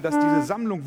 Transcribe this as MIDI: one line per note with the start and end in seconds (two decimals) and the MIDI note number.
0.09 0.40 62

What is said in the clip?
dass diese Sammlung